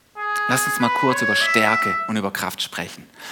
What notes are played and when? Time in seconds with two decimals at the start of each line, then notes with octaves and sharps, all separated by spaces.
0.17 G#4
0.79 B4
1.10 C#5
1.41 E5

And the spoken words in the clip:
Lass uns mal kurz über Stärke und über Kraft sprechen.